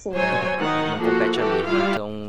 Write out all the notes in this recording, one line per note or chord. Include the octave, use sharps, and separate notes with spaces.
F#3 C5 C#5 G#5
D#3 D#4 F#5
F3 A#3 F#4 A4
E3 F#4 G4 A4
G3 E4 F4 F5